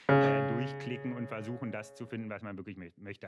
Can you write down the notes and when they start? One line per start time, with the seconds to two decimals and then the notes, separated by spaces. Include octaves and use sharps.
0.09 C#3